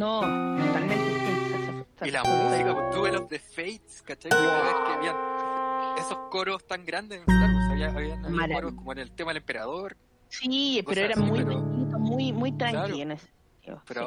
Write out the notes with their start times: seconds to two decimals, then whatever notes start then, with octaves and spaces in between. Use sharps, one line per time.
0.21 F3 C4 F#5 D#6
0.57 D#3 D4
0.89 C3 G4 G#4
1.24 F#4
2.25 B2 F#4 G5
2.76 C2 F4 C#5
4.31 C4 A4 A#4 F#5
7.27 A1 F#3 A#5 G6 A#6
11.16 A2 D3 G#3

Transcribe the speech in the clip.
No, totalmente distinto. o sea, se fue- y la música, pues, Duel of the Fates, ¿cachai? Primera Wow. vez que habían esos coros tan grandes en Star Wars. Había, habían, coros como en el tema del emperador, Sí, pero era así, muy pero- distinto, muy, muy tranqui Claro. Pero sí.